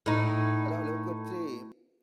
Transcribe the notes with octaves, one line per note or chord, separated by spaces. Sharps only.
A2 D#4